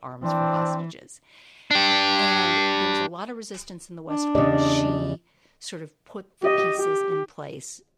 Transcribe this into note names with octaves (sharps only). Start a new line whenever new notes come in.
E3 C4 D4
D4 G4
D4
E2 C#3 G4 D5 D#5
G4 D#5
G4